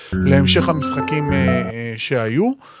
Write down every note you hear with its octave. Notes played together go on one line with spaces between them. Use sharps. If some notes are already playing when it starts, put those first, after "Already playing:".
F#2
C4
E6
A4
F#2
E5